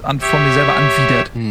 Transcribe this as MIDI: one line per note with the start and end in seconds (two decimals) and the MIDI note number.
0.21 1.21 67
0.21 1.21 73
0.21 1.21 76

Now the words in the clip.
an, vor mir selber anwidert.